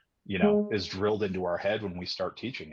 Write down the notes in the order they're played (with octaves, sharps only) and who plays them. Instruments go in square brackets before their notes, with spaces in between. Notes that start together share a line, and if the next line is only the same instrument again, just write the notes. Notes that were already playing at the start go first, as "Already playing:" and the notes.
[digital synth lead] G#3